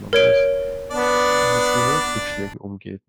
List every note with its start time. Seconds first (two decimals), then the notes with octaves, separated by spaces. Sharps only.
0.13 A#4 C#5 D7
0.91 B3 D4 D5